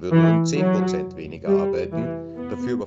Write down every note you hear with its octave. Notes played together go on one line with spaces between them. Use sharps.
E3
F#3
G3
E3
B3